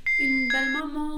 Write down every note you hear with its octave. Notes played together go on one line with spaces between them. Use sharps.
C7
G#6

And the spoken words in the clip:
une belle maman